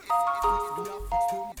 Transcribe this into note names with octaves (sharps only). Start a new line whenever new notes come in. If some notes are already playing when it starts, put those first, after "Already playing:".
F5 A#5 D#6
C#6 F6
G#4 A#5 D#6
G#4
F5 A#5